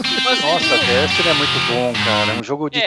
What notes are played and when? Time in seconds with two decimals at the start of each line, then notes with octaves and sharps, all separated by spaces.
0.05 C4
0.63 G4
0.81 F#2
1.11 F3 G4
1.95 G#2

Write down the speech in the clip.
mas Nossa, eles Destiny é muito bom, cara. É um jogo de É.